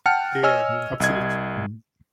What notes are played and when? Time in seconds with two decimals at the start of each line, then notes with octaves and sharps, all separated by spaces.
0.06 F#5 G5 A5 F6 C#7
0.43 C#5 D#5 G#5 E6 F6
1.00 C2 D#5 G#6